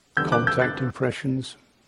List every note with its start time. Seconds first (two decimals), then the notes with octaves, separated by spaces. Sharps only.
0.17 E2 D3 G3 E6 G6
0.32 D6 F#6
0.47 E6 G6
0.61 F#6 A6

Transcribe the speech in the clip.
contact impressions,